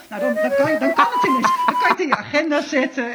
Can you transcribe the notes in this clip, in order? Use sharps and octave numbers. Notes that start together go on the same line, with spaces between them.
D5
D#5
C#5
D#5
E5
A#5
B5
C6
C6
B5
B5